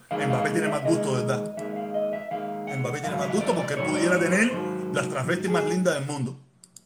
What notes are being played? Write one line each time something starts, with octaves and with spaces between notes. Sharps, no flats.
D#2 D#3 G#3 F5
F5
E5
D#2 D#3 G#3 D#5
D#2 D#3 G#3 E5
F5
D#5
E5
D#2 D#3 G#3 F5
F#5
G#2 D#3 F#3 F5
E5
D5
D5
G#2 D#3 F#3 C#5
D5
C#5
C5
G#2 D#3 F#3 C5
G#2 D#3 F#3
G#4